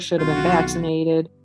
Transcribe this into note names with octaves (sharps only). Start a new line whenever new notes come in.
B1 D#3 C4 F4 F#4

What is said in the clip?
should have been vaccinated,